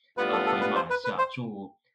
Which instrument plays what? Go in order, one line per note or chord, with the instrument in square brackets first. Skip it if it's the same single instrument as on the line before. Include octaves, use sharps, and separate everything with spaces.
[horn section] A2 G3 B3 D4 F4 [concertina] B4
[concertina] A4
A4
B4
C5
B4
B4
C5